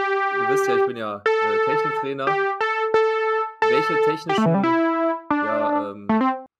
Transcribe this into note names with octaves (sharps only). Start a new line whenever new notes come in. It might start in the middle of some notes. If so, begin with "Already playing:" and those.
Already playing: G4
A4
G4
A4
A4
A4
G4
A3
E3
G3
E4
D4
A3
C4